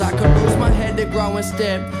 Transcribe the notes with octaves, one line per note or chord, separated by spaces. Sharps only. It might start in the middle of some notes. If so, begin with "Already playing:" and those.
F2
B2
D3
G#2
A2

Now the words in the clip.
I could lose my head to grow instead.